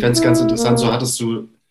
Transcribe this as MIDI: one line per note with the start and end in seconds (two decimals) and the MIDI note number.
0.15 0.55 64
0.57 0.88 58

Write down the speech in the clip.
fände es ganz interessant, so hattest du